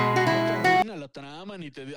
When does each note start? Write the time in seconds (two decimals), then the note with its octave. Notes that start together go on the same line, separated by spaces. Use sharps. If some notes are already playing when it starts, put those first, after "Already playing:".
Already playing: B2 G#3
0.16 F#4
0.27 E4
0.64 F#4